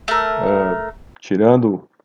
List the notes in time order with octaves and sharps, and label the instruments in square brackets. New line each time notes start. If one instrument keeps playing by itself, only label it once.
[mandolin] A3 A#4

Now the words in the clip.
Uh, tirando